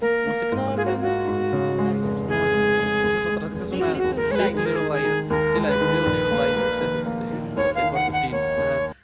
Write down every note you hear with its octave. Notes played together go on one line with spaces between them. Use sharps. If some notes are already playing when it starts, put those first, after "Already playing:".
A#3 A#4
A#3
G#2
F4 G#4
F#4
F4 F#4
G#2
C#3
G#3
F1
F1 G#4
G#3
G#3
D#2
G#3
F1
F1 F#4
F#4
D#2
A#4
G#3 C#5
B4
D#3 G#4
A#4
D#3 G#4
G#4
D#3
D#2 A#4
G#3
B4
D#3
A#1
A#3
A#3
D#3
A#3
D#3
D#2 C#5
F5
D#3
F#5
D#2
F#5
A#3 C#5
D#2